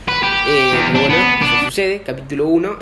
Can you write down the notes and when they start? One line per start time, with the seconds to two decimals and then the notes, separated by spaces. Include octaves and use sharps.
0.08 B4
0.23 G4
0.72 E2
0.95 D4
1.10 B3
1.42 D4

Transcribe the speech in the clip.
eh, pero bueno, eso sucede, capítulo 1.